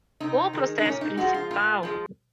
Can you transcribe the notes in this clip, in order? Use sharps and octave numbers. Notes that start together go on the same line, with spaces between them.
C3 D#4
D#3 G#3
D#4
A#2 C#4
D#4
F3 G#3 F#4
F4
A#2 F4
F3 G#3